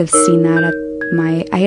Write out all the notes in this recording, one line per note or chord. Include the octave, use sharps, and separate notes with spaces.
D#4 A#4 C#5 E6
G6
G#6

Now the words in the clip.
have seen that at my, I